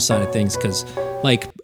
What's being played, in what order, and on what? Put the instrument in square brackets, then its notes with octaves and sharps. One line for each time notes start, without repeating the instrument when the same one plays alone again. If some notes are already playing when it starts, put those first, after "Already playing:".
Already playing: [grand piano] B2
[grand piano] B2 [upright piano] C#5
[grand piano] B2 [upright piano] B4
[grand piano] G4 [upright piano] C#5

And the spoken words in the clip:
side of things because like